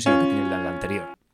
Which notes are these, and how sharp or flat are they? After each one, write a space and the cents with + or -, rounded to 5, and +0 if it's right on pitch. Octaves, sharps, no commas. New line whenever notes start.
C#4 +0 F4 -10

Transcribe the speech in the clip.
sino que tiene el de la anterior.